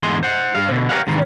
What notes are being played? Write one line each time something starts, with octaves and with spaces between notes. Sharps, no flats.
E2 G#2 D3 G#4 C6
C5 F#5
G2 F5
B2 D3
G4 A#4 B4 C#5 F5 F#5
G#2 C3 D#3 E3